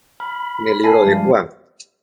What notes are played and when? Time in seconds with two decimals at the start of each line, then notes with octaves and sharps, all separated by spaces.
0.20 B5 F6
0.84 E5 G#5 A5 C7 D#7
1.04 G2 F3 G#3